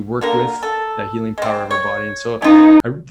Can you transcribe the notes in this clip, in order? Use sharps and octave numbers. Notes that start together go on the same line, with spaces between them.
D3 A#3 A#4
A4
G#3 C4
C#5
C#4 D#4 F4 B4